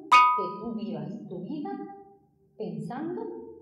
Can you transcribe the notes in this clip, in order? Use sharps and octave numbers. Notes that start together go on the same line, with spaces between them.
B5 D#6 C#7 D#7 F7